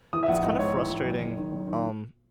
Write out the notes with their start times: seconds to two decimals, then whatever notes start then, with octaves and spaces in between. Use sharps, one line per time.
0.13 E3 D#6
0.23 E5
0.28 A#1 F#5
0.43 G#2 D#5
0.59 G#2 C#5
0.75 E3
0.90 E3
1.05 F#1
1.21 F#1
1.37 D#3
1.52 F#1
1.67 D#3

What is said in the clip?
it's kind of frustrating. Um,